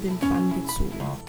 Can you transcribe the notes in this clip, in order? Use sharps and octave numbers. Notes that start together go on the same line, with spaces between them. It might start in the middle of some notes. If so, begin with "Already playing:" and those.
C#4
B5
C#2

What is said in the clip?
den Bann gezogen.